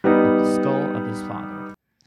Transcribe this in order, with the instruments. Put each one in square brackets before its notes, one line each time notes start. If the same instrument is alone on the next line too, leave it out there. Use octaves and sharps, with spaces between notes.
[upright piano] G3 B3 D#4